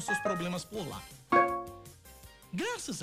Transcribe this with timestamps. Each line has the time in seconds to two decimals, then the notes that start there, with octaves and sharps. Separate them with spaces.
0.08 G#5
0.25 D#5
1.32 F4 C#5 C#6